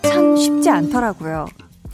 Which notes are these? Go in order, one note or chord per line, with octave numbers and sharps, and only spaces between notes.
D4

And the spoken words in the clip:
참 쉽지 않더라고요.